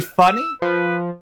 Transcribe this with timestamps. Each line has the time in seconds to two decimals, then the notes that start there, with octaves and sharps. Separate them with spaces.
0.25 E6
0.62 F3 B4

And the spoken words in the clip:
funny?